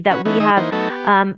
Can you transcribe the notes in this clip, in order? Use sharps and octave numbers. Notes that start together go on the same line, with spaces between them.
C#4 F#4 B4
E3 A3 B3 C#4 D#4
D#3 D#4 G#4 D#6 E6
E3 A#3 D#4 C5
F#3 A3 B3 D#4 A4
B3 G4